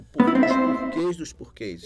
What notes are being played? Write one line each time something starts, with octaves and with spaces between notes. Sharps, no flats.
B3
E4
C4
E5
C5